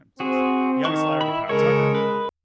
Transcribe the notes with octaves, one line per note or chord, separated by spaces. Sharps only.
C4 F#4 G#4
D#3 A#4 A5 C#6
E4 B5
C#3 G#3 A4 A#4 C#5
B4